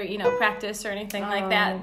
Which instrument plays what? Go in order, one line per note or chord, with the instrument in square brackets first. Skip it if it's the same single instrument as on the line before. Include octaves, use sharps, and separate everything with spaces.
[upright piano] B4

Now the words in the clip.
you know, practice or anything oh, like that.